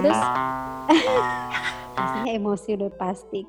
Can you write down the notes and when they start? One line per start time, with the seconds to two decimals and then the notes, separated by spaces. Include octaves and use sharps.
0.10 A2
0.22 B2
0.35 C3
1.07 A2
1.16 B2
1.98 C3